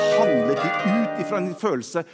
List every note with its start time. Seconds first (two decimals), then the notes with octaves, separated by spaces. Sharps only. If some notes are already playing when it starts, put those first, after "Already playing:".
Already playing: D#3 G#3 B3 D#4
0.11 B4 D5
0.56 D#3 G3 D4 D5 F5
0.74 D5
0.79 C5 D#5